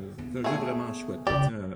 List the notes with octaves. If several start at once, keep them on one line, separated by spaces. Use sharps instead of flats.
B3
A3 G#4
E2 C#3 G4 D5